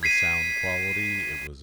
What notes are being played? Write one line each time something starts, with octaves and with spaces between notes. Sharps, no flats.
G#6 B6 C7 D#7